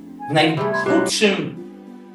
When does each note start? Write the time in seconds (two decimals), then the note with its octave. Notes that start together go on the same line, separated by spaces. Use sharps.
0.20 G#5
0.40 F4 F5 F#5
0.57 C3 G3 A3 G4 G#4 B5
0.72 B5 C6 G#6
0.86 B2 F#3 G3 F4 G4 F#6